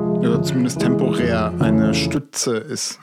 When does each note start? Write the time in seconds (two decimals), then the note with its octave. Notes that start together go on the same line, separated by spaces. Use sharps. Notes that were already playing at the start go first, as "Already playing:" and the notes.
Already playing: C3 F3 G#3
0.34 C#3
0.76 E3 G#3
1.18 F2
1.60 C#3 E3 A3 C#4